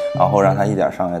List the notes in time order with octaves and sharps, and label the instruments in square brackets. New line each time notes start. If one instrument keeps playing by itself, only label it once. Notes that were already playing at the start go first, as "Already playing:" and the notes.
Already playing: [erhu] D5
[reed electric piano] C#3
C#3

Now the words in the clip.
然后让他一点上位。